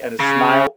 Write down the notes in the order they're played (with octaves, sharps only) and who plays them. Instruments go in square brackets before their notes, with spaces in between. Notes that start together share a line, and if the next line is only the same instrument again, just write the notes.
[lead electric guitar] C#3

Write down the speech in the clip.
and a smile.